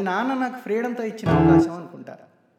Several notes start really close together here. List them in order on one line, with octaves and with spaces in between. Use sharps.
E3 E2 D3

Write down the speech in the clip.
నాన్న నాకు ఫ్రీడంతో ఇచ్చిన అవకాశం అనుకుంటా.